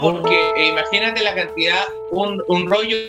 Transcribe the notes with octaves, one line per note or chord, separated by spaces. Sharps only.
A4 E5 A#5